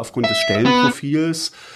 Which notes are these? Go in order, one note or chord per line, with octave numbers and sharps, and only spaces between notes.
E5
B3